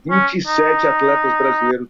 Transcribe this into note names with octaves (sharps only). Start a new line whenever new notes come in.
C#4
D#4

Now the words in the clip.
27 atletas brasileiros